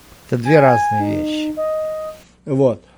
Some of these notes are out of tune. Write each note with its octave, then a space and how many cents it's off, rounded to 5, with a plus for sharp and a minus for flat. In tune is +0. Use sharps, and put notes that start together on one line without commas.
G#5 -10
D#4 -25
D#5 +5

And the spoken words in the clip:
это две разные вещи. Вот.